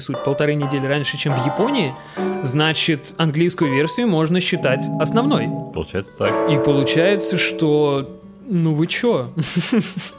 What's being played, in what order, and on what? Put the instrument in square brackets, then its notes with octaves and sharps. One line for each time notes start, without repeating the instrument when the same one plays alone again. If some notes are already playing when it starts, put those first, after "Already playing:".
[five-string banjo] D5
C4
G#3 C4 D4 F4
D#3 G#3
G3 F#4
[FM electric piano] B4
[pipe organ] C3 D#3 E3 G#3 A3 C#4
[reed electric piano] E4 A4 A#4 C#5 D5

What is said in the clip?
суть, полторы недели раньше, чем в Японии, значит, английскую версию можно считать основной. Получается так. И получается, что... Ну вы чё?